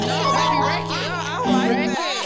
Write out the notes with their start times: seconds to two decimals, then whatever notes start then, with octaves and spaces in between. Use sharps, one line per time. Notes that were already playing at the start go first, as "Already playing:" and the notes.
Already playing: G#2 E3 G#3 G5
0.25 C#6
0.36 B5
0.46 A#5
0.57 G#2 E3 G#3 G#5
1.44 B2 G3 A#3 G5